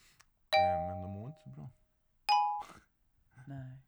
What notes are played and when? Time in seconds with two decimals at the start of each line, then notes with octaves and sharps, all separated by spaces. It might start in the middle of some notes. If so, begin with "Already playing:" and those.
0.53 D#5 G5
2.29 G#5 B5